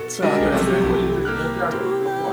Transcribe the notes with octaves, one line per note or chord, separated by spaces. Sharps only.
G3 G#3 D4 A#4 D#5
C3 F3 F#3 A3 G4 A4
A#3 G4 F6 F#6